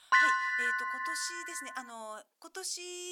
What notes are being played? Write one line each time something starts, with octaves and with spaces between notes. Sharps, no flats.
C6 F#6 A6 B6